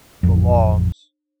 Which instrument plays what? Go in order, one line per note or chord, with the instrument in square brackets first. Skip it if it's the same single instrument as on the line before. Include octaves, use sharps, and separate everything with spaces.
[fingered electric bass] A1 F2